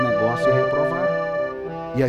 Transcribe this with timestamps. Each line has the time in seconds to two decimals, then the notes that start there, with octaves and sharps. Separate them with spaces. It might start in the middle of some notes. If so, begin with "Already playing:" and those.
Already playing: D5
0.09 E3
0.41 C3
0.72 C3
1.03 E3
1.34 C3
1.65 E3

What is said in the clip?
negócio e reprovar. E a